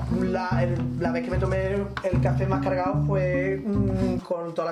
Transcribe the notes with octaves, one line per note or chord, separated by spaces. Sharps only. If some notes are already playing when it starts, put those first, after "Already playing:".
Already playing: C#2 B2
A#3
B3
A#3
F#1 F2 C3 A#3
B3
B3
C#2 B2
D2 C3 B3
C#4
C#4
D2 D3 D4
C#4
B1 A2 C4
B3